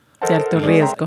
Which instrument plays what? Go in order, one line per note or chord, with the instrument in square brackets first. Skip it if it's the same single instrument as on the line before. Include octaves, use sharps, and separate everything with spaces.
[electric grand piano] A4 A#4 C5 D#5 F#5 A5
G#3 C4 G#4 C#5 D5
E5 G5 A#5 C6